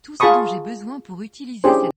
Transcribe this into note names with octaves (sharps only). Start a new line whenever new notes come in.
F4 G#4 A5 B5 C#6 D#6
C#4 D4 E4 G4 G#4 C5